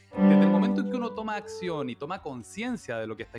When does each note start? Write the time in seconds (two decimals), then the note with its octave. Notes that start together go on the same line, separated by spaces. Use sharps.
0.12 G3 B3 D4 C5
0.73 B4
1.33 A4